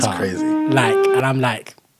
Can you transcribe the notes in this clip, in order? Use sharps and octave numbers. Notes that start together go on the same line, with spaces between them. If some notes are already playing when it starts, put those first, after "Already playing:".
Already playing: C4
D#4
G4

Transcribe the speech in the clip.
That's crazy. Like, and I'm like,